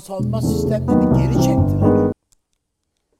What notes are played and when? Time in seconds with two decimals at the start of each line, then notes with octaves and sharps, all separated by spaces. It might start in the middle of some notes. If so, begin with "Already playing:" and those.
0.19 E1
0.43 E2 C#3 E3 A3
0.65 F1
0.88 D#2 D#3 F#3 B3
1.11 C2
1.35 C3 E3 G3
1.57 G1
1.80 G2 D#3 G#3 B3